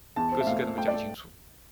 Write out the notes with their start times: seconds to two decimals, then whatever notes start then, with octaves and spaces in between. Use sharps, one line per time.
0.16 E2 A5
0.32 C4
0.40 E5
0.46 A3 F5
0.62 A3
0.77 A3 G5
0.88 D5
0.94 A3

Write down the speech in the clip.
各自跟他们讲清楚，